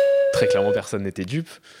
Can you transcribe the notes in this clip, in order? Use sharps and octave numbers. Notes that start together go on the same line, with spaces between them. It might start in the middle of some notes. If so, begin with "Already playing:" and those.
Already playing: C#5
B4